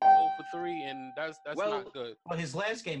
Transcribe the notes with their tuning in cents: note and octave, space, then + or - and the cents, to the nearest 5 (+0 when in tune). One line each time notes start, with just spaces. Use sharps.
G5 -20